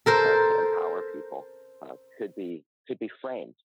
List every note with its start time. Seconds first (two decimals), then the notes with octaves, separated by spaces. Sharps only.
0.06 A4 A#4 C5